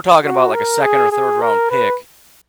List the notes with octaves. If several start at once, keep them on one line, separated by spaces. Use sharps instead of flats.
F#4
A#4
G#4
G#4
A#4
B4